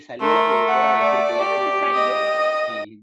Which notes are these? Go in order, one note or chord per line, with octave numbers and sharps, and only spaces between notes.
A3 A#4 C6
F#5
D5
G4
D#5 D#6